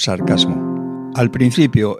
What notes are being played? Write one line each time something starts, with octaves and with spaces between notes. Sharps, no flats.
C3 F3 C4 F4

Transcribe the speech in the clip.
sarcasmo. Al principio